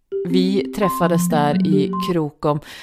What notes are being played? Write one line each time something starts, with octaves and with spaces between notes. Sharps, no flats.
G4
C4
C6
F3
A#3
F#3
G4
C6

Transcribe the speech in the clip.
vi träffades där i Krokom.